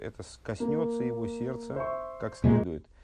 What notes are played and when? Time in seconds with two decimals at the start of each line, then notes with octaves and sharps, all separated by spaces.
0.60 A#3
1.76 C5 E5 C#6
2.44 A#2 G#3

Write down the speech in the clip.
это коснется его сердца как следует.